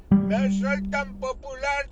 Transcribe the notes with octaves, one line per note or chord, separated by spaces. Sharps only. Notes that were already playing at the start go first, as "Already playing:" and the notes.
G3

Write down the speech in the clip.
Me soy tan popular